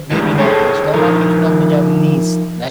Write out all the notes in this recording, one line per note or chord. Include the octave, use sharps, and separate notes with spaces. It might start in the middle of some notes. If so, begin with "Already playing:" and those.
D3 E3 G3 G#3
G#4 A4 C5 C#5 G5 A5
F3 D#4 F4 A#4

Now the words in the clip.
ببینتش نه من می‌تونم بگم نیست نه